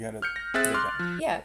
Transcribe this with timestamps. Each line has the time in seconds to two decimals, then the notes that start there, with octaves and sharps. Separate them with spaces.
0.22 F6 G6 C#7
0.36 A#6
0.54 C4 G#4 E5 F#6 A6
0.74 C6 D6 F6
0.99 F3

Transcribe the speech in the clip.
gotta put it down. Yeah,